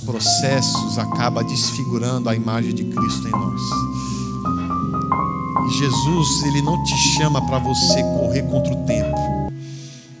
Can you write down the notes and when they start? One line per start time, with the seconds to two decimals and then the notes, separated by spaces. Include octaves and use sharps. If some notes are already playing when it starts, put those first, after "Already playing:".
0.02 A2
0.26 F5
0.38 E3 A3 C4
0.51 B5
0.75 A2 C6
1.12 E3 A3 C4 C6
1.50 A#2
1.86 F#3 B3
2.24 A#2
2.60 F#3 B3
2.97 C2 D6
3.33 B2 G3 C6
3.71 C2 D6
4.07 B2 G3
4.44 F2 D#6
4.70 D6
4.81 C3 D#3 G3 C4
4.94 D#6
5.12 C6
5.18 F2 C#6
5.56 C3 D#3 G3 C4 C6
5.93 C#2 A#5
6.17 B5
6.30 C#3 E3
6.43 A#5
6.67 C#2 A5
6.92 A#5
7.04 C#3 E3
7.16 A5
7.40 E2 G#5
7.65 G#5
7.77 C3 F3
7.89 D#5
8.15 E2 D5
8.51 C3 F3 D5
8.89 D2 D#5
9.13 G#5
9.26 D3 G3